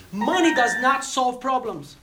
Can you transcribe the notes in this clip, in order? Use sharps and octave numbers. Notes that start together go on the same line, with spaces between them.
A#5
A#6
G6
A6